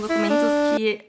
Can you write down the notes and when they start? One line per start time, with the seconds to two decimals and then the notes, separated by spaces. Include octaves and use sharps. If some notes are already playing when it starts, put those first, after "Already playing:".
0.10 E4
0.30 D4